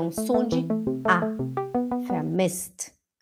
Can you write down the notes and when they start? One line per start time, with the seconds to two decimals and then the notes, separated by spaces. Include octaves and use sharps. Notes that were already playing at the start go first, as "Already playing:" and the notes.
0.18 A3
0.34 A3
0.52 E3
0.70 A3
0.87 C3
1.05 A3
1.22 A3
1.39 C3
1.57 G4
1.75 B3
1.91 B3
2.10 B3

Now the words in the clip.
um som de A. Vermisst,